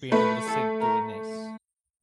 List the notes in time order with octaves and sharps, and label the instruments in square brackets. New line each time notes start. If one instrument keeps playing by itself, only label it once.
[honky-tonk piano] A3 [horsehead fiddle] B4
[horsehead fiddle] A4
A#4